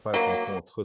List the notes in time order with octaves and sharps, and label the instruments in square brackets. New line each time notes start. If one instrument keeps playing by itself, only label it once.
[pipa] F#3 A#3